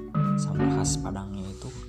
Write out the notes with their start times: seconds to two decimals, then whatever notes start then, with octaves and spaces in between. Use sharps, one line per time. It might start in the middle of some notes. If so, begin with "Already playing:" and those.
0.15 D3 G3
0.59 A#3 C#4 F#4